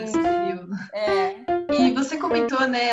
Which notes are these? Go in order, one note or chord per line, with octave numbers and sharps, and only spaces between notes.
E4
F4
G4
F4
D4
F4
A#3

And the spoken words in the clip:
nesse período. É. E você comentou, né?